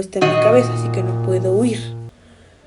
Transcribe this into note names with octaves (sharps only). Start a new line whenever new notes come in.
A#2 D#3 F#4 D#5